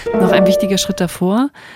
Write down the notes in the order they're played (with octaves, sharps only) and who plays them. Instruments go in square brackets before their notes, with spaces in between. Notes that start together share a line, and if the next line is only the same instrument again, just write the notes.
[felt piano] A#4
A3
F#4
D5